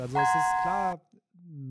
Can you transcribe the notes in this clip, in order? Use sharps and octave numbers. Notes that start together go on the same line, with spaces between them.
F#5 A#5 C6 G#6